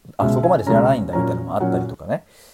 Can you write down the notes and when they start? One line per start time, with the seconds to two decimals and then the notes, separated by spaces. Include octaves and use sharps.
0.20 C#2 B2 G#3 C#4 E5
0.43 G#5
0.66 C#2 B2 G#3 C#4 A#5
1.13 A#2 F#3 C#4 A#5
1.60 A#2 F#3 C#4 F#5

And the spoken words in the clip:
あそこまで知らないんだみたいなのもあったりとかね。